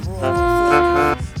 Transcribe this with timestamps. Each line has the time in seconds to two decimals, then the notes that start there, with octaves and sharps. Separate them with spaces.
0.22 C3 F4
0.70 D3
0.95 D3